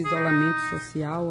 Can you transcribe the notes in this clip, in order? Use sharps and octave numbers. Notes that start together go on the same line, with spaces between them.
G#4
D#4
D#4